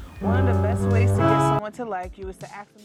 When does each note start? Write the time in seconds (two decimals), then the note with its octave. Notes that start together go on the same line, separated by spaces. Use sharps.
0.22 F#2 G3
0.77 G2
1.19 C#3 E4